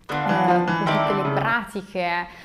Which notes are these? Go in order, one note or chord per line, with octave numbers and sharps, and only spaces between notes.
D3 B3 D4 F4
E3
F3
E3
D#3 C4 E4 A4 D5
D3
C#3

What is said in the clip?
eh, tutte le pratiche